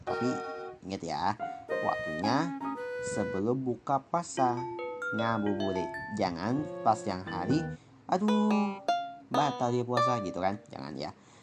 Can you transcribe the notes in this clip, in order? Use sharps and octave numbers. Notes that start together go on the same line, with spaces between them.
F#4 A#4 D#5 G5
F5 F#5
A#4 C5 D#5
C#4 G#5
C#4 A#5 D#6
B4
F4
A5
B4
F6
D5
F4
E5
A5
A6
F3 C#5
E2 D#3 G5 A6 F#7
D#2 B3 F#6
B4
G3
F5
B3
D5